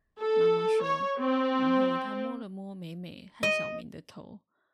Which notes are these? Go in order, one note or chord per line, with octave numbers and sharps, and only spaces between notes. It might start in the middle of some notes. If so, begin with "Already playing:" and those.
A4
C#5
C4
D#5